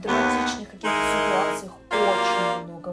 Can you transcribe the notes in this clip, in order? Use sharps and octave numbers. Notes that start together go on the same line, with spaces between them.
D#2 B3
D#3 G#3 D#4 E4 A#4 D#5
F#3 A#3 F4 G4 D5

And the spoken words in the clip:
драматичных каких-то ситуациях, очень много